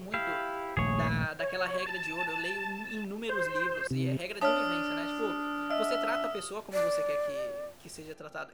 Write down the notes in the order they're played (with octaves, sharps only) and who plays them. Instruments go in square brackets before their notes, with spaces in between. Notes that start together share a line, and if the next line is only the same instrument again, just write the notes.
[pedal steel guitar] E4 G4 F5
[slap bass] D#1 A#1 A3 [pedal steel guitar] G#4 C#5
[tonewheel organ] C#5
A5
C5
C3
[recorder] D4 [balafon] C#5 E5 A5 [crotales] D#6 F6
[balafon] D#5 [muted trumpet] E5 [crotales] F6
[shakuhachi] D5